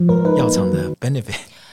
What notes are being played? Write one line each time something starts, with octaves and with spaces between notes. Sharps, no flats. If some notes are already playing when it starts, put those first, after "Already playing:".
Already playing: F3
G#2 A#4
D#4 B4
A#3
F#3
D#3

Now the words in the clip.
药厂的 benefit。